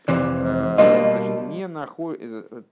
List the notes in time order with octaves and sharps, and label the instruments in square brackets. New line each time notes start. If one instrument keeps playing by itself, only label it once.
[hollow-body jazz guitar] F2 C3 E3 [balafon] D5
[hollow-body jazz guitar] B2 G3 A#3 D4 F4 [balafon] D#5